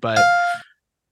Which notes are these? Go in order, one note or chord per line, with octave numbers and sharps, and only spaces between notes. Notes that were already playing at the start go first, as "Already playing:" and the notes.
F5